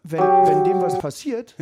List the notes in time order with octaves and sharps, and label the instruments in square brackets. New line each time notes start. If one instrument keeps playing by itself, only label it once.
[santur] F#3 G4